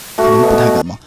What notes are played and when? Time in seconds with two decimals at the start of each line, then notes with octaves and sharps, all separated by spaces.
0.18 A3 F#4
0.43 B2